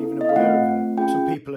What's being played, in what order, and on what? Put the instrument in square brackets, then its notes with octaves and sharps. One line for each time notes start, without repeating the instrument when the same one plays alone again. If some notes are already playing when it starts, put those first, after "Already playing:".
Already playing: [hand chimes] B3 E4 A4
D#5
F5
A3 C4 F4 F#5
C#4 F4 G#4 G5